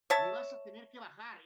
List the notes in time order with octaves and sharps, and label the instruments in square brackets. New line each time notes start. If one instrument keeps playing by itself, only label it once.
[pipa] C#5 E5 A5